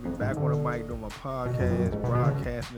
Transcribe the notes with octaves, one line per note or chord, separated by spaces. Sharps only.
F2
G#2
D3
B2
F#2
F2
F#2
G#2
B2
B2
D3
C#3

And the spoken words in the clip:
me back on the mic doing my podcast, broadcasting